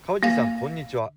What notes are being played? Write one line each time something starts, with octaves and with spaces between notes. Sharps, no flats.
A#3 F5 A#6